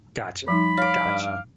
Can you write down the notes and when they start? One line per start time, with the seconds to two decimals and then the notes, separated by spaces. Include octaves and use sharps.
0.48 F3 G3 D#4 B5
0.77 C#5 F5 D6